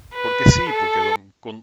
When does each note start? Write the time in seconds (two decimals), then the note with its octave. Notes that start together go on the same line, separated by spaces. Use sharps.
0.15 B4
0.70 A4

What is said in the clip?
Porque sí, porque